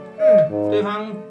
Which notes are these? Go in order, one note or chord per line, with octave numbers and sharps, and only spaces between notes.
D#5
G#2